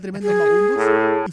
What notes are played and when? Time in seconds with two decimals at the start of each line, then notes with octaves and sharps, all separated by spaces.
0.22 G#4
0.76 A2